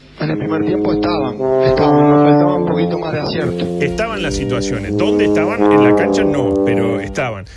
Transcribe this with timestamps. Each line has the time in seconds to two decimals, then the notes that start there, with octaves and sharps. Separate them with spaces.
0.24 G#2
1.39 C3
1.77 D3
2.53 F2
3.29 F2
4.06 G2
4.82 G#2
5.58 G#2
5.96 G2
6.34 G2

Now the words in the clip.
en el primer tiempo estaban, estaban, nos faltaba un poquito más de acierto. Estaban las situaciones. ¿Dónde estaban? En la cancha no, pero estaban.